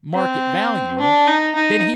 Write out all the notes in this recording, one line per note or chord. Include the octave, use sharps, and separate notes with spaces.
C4
D4
D#4
D#4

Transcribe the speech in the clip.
market value, then he